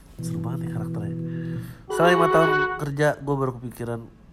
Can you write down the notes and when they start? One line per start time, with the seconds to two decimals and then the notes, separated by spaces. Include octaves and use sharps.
0.18 B2 E3
1.90 F#4 G#4 B5 F#6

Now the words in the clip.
seru banget nih karakternya. Setelah lima tahun kerja gue baru kepikiran